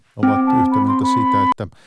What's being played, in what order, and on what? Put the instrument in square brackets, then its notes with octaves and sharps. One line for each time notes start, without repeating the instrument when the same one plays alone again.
[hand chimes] C4 [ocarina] G5
[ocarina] A5
B5
C6
B5